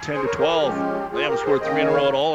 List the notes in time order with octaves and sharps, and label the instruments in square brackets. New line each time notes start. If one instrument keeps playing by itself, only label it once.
[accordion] G#4 C5
A#4 C#5
G4 A#4
G4 A#4
F3 G#3 C#4 G4
F4 G#4
G4 A#4
G#4 C5
D#3 A#3 C#4 D#5 G5
D#5
C#5 F5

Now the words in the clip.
10 to 12. They haven't scored three in a row at all